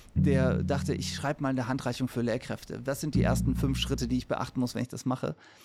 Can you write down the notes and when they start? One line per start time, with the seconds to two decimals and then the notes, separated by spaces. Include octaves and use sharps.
0.16 F2 D3 F#3
3.15 B1 A#2 F3 G#3